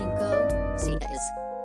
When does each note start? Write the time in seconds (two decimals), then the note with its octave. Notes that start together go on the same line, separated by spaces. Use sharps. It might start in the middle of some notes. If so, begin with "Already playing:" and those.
Already playing: G#1 G2 D#5
0.32 D5
0.82 D#3